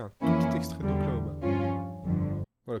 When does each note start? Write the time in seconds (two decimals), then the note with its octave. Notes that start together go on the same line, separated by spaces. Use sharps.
0.22 F2 E3 A#3 C#4 E4
0.83 E2 D3 G3
1.42 G2 F3 C#4 F4
2.03 G1 F2 D3